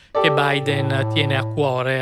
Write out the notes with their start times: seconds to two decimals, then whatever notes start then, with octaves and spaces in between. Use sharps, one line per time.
0.15 G4 A4 D5
0.60 A2